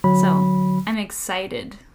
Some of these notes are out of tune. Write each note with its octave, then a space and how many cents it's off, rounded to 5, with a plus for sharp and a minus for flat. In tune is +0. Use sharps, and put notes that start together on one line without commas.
D3 +20 F#3 +0 B5 -15